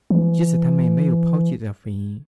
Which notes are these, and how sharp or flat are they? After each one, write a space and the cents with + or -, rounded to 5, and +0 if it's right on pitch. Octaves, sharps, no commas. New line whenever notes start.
E3 +35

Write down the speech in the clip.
即使他们没有抛弃这福音，